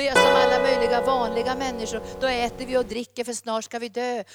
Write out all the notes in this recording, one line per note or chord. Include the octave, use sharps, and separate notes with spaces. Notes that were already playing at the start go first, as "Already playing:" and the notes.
F#2 B4